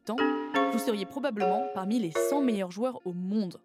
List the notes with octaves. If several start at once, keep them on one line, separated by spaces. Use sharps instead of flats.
C4 D4 G4 A4
C#4 G#4 C5 F5 C#6
G#4 C#5 F#5
F4 A#4 C#5 E5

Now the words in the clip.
temps, vous seriez probablement parmi les 100 meilleurs joueurs au monde.